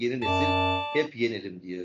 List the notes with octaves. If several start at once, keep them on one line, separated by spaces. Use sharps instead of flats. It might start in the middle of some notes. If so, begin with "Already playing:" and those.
F#2 D5 A5